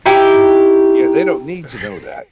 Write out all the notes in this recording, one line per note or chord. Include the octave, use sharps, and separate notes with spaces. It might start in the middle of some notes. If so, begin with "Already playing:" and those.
D#4 E4 G4 G5